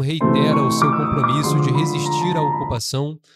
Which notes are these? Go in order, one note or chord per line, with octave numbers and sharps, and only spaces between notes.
C3 E3 A3 C4 C6
C#6
D6
E6
D#6
D6
D3 F3 G#3 C6
B5
A#5
A5
A#5
B5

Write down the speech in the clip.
reitera o seu compromisso de resistir à ocupação